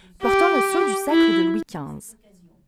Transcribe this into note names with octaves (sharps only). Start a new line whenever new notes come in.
G4
E4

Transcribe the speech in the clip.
portant le sceau du sacre de Louis XV.